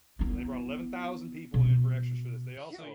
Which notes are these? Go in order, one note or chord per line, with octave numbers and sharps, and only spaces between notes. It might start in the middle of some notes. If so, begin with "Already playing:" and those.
B3 E4
B2